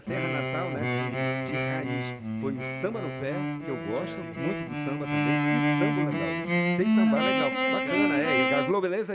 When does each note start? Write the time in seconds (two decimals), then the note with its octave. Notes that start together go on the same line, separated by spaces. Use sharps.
0.08 C3
0.80 B2
1.15 C3
1.51 C3
1.86 B2
2.22 A2
2.58 C3
2.93 C3
3.29 D3
3.64 E3
4.34 E3
4.70 D3
5.05 D3
6.12 E3
6.47 F3
6.83 A3
7.19 C4
7.54 C4
7.90 D4
8.25 C4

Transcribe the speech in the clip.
terra Sim, natal, né? De, de raiz. Foi o samba no pé, que eu gosto muito do samba também, e samba legal. Sei Que sambar legal. Bacana, cara. é. A Globeleza